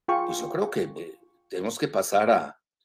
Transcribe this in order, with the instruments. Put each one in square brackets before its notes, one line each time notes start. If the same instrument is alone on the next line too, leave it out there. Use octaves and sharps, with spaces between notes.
[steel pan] F4 G#4 G5 C#6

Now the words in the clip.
pues yo creo que eh, tenemos que pasar a,